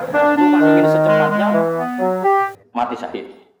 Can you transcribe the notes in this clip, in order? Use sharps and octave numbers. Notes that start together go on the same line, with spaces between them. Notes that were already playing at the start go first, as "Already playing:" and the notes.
D4
D4
D#3
D#3
G#3
G#3
E3
B3
F#3
G4